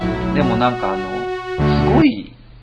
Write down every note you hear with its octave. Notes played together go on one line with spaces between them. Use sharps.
B1 A2 F#3 E4
F#4
D2 D3 A3